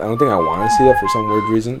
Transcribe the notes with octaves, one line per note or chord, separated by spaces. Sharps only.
D6
C6
G#5
C6
C6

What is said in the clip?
I don't think I want to see that for some weird reason.